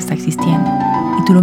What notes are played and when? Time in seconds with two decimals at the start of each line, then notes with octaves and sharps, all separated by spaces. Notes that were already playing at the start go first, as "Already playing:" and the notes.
Already playing: B2 F#3 B3
0.38 C#3 G3 B3 D4 B5
0.52 G5
0.66 G5
0.80 A5
0.94 E3 B3 E4 B5
1.13 B5